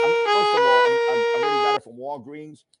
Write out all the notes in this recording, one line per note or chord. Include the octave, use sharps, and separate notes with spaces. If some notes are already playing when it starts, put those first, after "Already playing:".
Already playing: A#4
G#4
B4
A#4
G#4